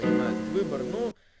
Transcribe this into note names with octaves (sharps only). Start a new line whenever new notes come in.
F#3 A3 D#4 F#4 B4 C5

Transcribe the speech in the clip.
понимаю этот выбор. Ну,